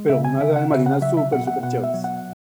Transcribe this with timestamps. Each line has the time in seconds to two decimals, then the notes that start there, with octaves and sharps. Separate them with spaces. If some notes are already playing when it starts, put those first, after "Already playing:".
Already playing: G#3
0.09 C#3 E5
0.25 G#5
0.40 C#3 E5
0.56 F#5
0.71 C#3 E5
0.86 F#5
1.01 F#3 E5
1.17 E5
1.32 B2 F#5
1.47 F#5
1.63 B2 F#5
1.84 E5
1.94 F#3
2.04 F#5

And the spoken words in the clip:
pero unas aves marinas súper, súper chéveres.